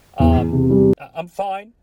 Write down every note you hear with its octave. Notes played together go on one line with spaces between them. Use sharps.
E2
E2
C3
G3